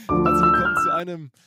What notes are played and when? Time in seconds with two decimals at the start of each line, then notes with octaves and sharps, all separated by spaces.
0.09 D2 D3 F3 D6
0.26 E6
0.43 E6
0.54 G6
0.65 F6
0.77 E6